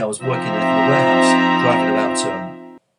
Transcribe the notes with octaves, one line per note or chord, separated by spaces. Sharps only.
F3 C4 D#4 E5 A#5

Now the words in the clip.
I was working in a, in a warehouse, driving about um,